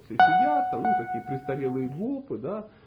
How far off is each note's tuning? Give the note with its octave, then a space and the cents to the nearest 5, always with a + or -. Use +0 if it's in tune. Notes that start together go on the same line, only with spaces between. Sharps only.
F#5 +0
F#5 -5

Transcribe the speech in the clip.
Все сидят, там, ну, такие престарелые гопы, да,